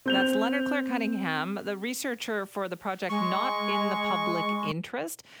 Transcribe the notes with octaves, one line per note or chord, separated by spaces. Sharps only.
C4 G6 F7
G#3 C#6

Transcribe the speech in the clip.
That's Leonard Cler-Cunningham, the researcher for the project Not in the Public Interest.